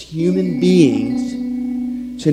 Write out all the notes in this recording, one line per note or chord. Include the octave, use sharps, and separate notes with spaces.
D4
C#4
B3
C#4
C#4
B3
B3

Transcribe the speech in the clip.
human beings to